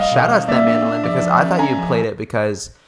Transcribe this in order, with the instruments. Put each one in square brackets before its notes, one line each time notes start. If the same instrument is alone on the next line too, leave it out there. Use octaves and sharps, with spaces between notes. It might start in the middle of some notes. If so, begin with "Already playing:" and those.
Already playing: [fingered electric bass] G3 [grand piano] D#5 F5
[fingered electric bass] B2
G3
[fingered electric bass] A#3 [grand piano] D5 E5
[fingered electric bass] D4
D4
[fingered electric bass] F3 [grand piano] D5 E5
[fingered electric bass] F3
C#4
[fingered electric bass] C#4 [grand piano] G#5 A#5
[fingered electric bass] F3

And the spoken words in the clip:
shout out to that mandolin because I thought you played it because